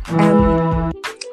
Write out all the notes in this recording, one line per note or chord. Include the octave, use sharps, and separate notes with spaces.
E3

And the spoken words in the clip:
Ähm,